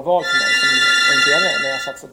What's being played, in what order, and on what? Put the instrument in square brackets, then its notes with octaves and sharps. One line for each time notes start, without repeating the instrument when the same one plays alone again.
[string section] F6 A6 B6